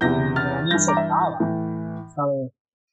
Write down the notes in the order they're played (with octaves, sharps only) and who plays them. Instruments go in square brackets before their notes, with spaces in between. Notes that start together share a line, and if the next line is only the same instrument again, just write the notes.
[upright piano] E2 C3 E3 G6 A#6
F6 A6
G2 E3 G6 A#6
A#5 D6
E5
A2 E3